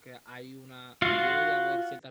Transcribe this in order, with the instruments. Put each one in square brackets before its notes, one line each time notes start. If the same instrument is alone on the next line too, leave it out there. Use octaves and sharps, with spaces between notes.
[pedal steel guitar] F4 F#4 F5